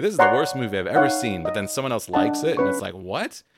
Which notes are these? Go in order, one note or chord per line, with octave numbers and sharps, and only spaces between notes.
C#5 D5 F#5 A#5 C6
D#4 C#5 F5 F#5
D#5
D4 D#5 F#5 A5
C#4 B4 C#6